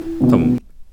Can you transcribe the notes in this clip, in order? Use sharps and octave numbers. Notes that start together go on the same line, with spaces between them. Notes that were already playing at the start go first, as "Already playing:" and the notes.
Already playing: E4
B2